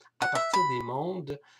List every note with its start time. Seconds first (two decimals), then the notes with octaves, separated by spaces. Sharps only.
0.22 F#5
0.35 E5
0.53 B5